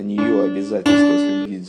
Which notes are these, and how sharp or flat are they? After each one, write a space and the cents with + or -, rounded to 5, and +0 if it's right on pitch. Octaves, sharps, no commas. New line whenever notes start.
D4 -35
D4 -25